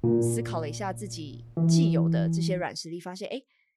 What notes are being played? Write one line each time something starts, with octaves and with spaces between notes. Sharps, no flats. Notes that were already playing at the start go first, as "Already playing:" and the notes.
A#2
E3